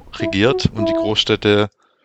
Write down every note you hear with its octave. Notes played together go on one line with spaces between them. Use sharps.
E4
F#4
E4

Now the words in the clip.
regiert und die Großstädte